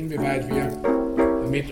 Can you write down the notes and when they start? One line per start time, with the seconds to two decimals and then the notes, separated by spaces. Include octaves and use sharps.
0.17 A3 D4 F#4
0.51 A3 D4 F#4
0.84 C4 E4 G4 A#4 C#5
1.17 C4 E4 G4 A#4 C#5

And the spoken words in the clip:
inwieweit wir mit